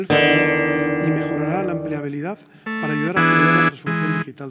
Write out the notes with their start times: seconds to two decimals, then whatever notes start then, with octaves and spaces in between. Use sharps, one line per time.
0.10 E2 D3 D#3
2.66 A3
3.16 E3 B3 D4 E4 G#4
3.87 E3 G#3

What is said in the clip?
el futuro y mejorará la empleabilidad para ayudar a acelerar la transformación digital